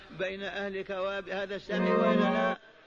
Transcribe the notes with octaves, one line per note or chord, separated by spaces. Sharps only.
F#3 G#3 A#3 C5 D#5
C#5 G5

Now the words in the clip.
بين أهلك هذا السعي ولا لا؟